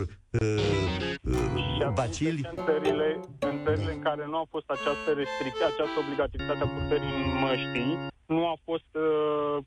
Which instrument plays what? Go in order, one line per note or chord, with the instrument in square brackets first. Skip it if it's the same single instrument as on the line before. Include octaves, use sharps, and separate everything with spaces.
[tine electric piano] C2 D#3 E3 [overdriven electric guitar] F#3 A#3
[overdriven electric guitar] E4
[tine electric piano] F2 F#3 [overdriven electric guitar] D#3
[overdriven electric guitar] C#3 [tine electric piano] F3 G#4 G#6
[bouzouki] A2 A#3 B4 [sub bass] C3
[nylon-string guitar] F3 F#3
[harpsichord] G4 A4 E5
[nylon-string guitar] D3 C4 [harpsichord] C#5
[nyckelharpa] A3 C#5
C5 A5
A4
E4 G4
[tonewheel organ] C#3 C#4 F4 A#5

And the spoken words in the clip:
uh, Și uh, atunci, bacili. În țările, în, țările da. în care nu a fost această restricție, această obligativitate a purtării măștii, nu au fost uh,